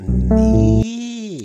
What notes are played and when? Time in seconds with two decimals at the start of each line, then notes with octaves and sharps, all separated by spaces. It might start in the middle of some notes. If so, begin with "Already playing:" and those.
0.08 B1
0.31 A3
0.53 A2